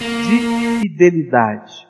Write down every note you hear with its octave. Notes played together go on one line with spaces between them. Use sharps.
A#3